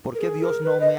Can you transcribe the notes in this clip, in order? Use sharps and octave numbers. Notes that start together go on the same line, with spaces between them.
A#4
G#4
A#4
B4
D#5